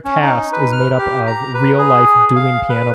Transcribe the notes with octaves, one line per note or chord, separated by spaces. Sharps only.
C#4
D#4
B4
F6
G4
A#5
B4
G#4
F5
B4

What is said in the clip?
cast is made up of real life dueling piano